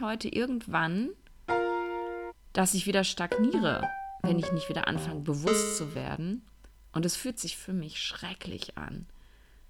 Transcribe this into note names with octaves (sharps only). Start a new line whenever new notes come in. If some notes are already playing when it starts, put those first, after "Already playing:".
F4 A#4 F5 A#5
B4
A3
C5
G5
F#3
C#5
D#2
G#3 G#4 A4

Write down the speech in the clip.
heute irgendwann, dass ich wieder stagniere, wenn ich nicht wieder anfange, bewusst zu werden. Und es fühlt sich für mich schrecklich an.